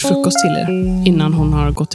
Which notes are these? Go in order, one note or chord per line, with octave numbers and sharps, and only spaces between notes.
C#4
F5
F#3
B1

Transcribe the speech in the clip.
frukost till er innan hon har gått